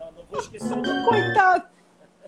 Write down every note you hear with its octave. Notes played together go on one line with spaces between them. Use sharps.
D2 B3
C#4 F#4 C#5 G6
A#2 A6